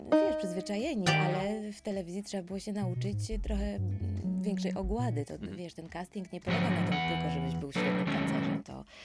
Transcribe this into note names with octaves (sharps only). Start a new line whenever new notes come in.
D#4
D#3 G4 D5 G5
B2
B2
G#2
F1
A1
G2
F#2
F#3
G#1
A#2
G#2 D3 F3 F#3 G#4 F#5
E2 F#5
F#3 A3 D4 A4 B4
D#3 F#3 G#3 A3 C#4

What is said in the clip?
wiesz, przyzwyczajeni, ale w telewizji trzeba było się nauczyć trochę większej ogłady. To, wiesz, ten casting nie polegał na tym tylko, żebyś był świetnym tancerzem. To,